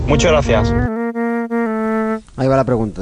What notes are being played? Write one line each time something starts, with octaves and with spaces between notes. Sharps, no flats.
A#3
A#3
A#3
B3
A3
A#3
A#3
A#3
A3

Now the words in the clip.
Muchas gracias. Ahí va la pregunta.